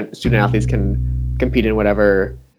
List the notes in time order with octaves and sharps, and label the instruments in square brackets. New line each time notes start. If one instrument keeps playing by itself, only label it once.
[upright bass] B1 C#4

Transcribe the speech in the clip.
student athletes can compete in whatever